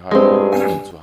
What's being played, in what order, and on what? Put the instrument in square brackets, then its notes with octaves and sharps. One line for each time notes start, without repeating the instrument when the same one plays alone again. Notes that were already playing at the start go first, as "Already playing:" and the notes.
[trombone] G2 [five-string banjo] G#3 C4
[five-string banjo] G#5